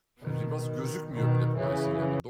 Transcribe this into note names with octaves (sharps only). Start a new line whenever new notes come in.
B2 D#3
B2 D#3
C#3 E3